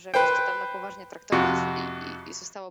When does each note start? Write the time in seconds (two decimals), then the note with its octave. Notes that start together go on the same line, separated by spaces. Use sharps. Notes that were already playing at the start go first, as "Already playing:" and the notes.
0.14 B4 C5 G5
1.32 F2 C3 F#4